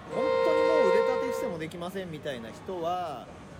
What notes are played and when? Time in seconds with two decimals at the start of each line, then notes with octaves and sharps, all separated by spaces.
0.13 A#4 C5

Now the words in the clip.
本当にもう腕立て伏せもできませんみたいな人は